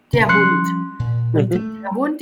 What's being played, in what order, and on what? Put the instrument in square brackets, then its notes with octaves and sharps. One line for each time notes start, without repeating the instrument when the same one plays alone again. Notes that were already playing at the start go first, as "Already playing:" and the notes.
[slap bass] C3
[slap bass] F3 G3 C#4 [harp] C6 F#6 C#7
[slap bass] A#2
A3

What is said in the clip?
der Hund. Und mhm. der Hund,